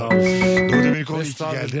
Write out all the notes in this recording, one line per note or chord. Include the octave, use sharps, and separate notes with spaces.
F#3 B6
C#7
F#3 C#7
B6
B3 A6